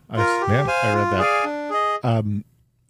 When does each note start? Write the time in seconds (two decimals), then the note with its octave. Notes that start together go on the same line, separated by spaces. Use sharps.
0.16 F4 A#4
0.41 G4
0.67 C5 F5 G#5
0.93 F4
1.18 G#4 D5 F5 G#5
1.44 D4
1.70 G#4 D#5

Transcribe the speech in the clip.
I, Yeah. I read that. Um,